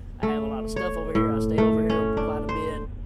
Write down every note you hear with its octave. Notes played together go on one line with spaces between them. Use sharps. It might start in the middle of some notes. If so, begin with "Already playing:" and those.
A3
C#5
A2
A3
C#4
D4
C5